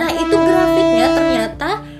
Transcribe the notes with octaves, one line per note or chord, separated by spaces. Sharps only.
E4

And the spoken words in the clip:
nah itu grafiknya ternyata